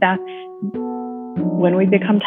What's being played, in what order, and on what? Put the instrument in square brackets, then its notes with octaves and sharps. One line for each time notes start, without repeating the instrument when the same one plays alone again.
[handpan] F#4
B3 A4
F3 F#3 D4 D#4
F#3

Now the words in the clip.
that's when we become